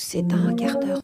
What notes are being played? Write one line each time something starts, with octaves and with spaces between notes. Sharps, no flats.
F3
A#3
C#4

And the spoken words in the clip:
c'est d'un quart d'heure